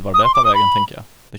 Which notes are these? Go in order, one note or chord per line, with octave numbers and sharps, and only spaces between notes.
D#6
C6
D6
D#6
B5